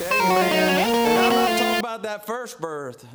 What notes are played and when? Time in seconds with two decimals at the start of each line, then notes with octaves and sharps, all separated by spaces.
0.11 C5
0.20 F#3 A#4
0.30 F#4
0.41 F4
0.51 F#3 D#4
0.68 C#4
0.84 A#3 A#4
0.94 A#4
1.05 A4
1.16 F#4
1.31 F#4
1.47 A3 F4